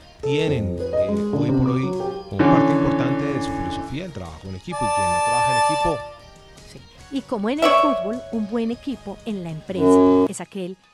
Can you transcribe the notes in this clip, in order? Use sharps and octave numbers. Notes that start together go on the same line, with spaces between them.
A4
F2
B4
D#5
G#3
D3
C3
D6
F#3
G4
D3 E3 C#4
D5 A5
C#5 D5 E5
F#2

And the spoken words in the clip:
tienen eh, hoy por hoy como parte importante de su filosofía el trabajo en equipo y quien no trabaja en equipo. Y como en el fútbol, un buen equipo en la empresa es aquel